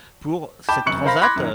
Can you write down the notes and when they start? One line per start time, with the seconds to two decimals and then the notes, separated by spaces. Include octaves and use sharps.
0.69 G5 A5 B5 D6 G6 E7
0.86 F1 F#2 C#6 F#6 C#7 F#7
1.05 A#4 C5 F5 B5 A#6
1.22 B5 C6 D6 F#6 G#6 A#6
1.36 F#2 D#3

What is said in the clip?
pour cette transat.